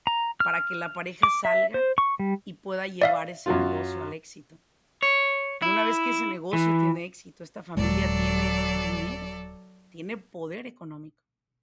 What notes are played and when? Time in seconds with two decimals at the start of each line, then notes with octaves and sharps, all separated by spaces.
0.07 A#5
0.40 F6
1.23 D6
1.45 E5
1.74 C5
1.98 C#6
2.19 G3
3.02 D5 E5 F5
3.46 F#2 F#3 F4
5.03 C#5
5.62 E4
6.53 E3
7.77 D#1 E2 F#3 G#3 A4 D5